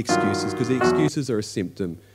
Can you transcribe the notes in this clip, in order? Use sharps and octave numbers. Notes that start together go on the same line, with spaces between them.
G2 D#3 F#3 F4
E2 B2 F#3 F#4